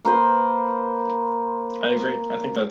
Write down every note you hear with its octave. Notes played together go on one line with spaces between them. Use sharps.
A#3 B4 C5 B5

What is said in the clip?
team. I agree. I think that